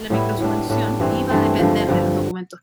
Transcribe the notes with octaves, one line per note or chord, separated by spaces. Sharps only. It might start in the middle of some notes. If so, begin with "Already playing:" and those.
A2 G3 B3 E4
A2 G3 D4
A2 G3 D4
G2 E3 A3 C4
G2 E3 A3 C4
G2 D3 F3
G2 D3 F3